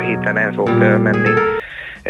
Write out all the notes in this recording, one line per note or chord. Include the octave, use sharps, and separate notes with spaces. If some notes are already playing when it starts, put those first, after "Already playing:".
Already playing: B2 F#3 G#4 A#4
A#2 G3
G#4
A4
A#4